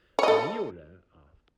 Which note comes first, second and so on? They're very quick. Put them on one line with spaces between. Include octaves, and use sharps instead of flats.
C#5 D#5 A4